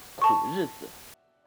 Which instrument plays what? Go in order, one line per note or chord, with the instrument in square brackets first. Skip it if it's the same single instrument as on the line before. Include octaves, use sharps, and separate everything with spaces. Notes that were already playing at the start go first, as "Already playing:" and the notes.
[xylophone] A5 C#6